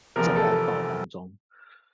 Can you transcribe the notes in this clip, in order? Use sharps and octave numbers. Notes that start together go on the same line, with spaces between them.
F1 E2 C3 F3 A#4
A4